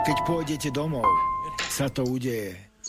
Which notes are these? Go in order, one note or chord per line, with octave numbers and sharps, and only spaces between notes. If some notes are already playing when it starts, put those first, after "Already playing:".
Already playing: E5 F5 A5
B5
C6